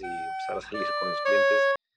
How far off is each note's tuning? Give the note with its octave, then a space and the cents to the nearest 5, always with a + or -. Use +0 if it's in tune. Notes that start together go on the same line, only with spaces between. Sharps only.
G5 -45
D5 +5
C#5 -5